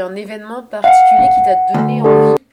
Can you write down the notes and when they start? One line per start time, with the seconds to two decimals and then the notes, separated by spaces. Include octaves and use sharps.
0.84 F5 F#5
1.74 D2
2.04 D3 G4 A4